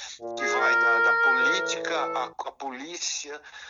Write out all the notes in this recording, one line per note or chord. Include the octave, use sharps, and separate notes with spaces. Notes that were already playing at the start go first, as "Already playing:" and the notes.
A#2
G#4
A#4
A2 E3
A4